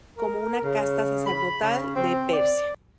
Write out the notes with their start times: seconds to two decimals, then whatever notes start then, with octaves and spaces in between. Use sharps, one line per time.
0.17 A#4
0.62 C#3
1.26 B5
1.61 C#3
1.95 C4
2.32 D5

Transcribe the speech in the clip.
como una casta sacerdotal de Persia.